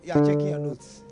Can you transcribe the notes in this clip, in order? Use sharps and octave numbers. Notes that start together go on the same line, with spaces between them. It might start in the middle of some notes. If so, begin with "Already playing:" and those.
D3